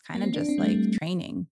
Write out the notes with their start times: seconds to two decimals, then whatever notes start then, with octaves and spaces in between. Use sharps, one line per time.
0.15 A#3
0.24 C4
0.34 D4
0.49 C4
0.58 G3
0.63 A3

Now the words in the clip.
kind of just like training.